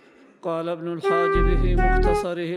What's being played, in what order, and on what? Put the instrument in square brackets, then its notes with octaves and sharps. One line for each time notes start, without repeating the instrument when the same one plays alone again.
[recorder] G4
[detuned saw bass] F1
D#1
[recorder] F#4
G#4